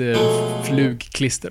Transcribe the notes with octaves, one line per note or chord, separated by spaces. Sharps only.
B2 F3 F#3 G#3 A3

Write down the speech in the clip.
eh, flugklister.